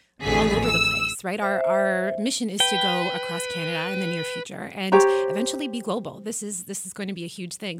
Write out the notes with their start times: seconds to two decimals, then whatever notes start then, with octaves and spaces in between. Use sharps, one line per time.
0.23 A1 F2 D3 A3 G#4 B6
0.66 E6
1.42 C5 E5
2.60 B4 G5
4.92 G4 C5 C#5 A#5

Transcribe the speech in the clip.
all over the place, right? Our our mission is to go across Canada in the near future and eventually be global. This is this is going to be a huge thing.